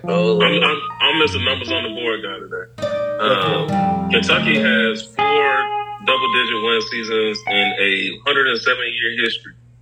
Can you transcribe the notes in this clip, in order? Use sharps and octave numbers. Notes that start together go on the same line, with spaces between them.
F3
D#6
A#5
F#2
E4
D#4 D5
D#3 E3
F2 G3
D2 F#3 D#5
A#4 C#5
G#4
C6
F#5